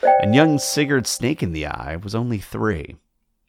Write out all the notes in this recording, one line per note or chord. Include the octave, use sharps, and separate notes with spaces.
C5 D5 G5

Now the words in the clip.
and young Sigurd Snake in the Eye was only three.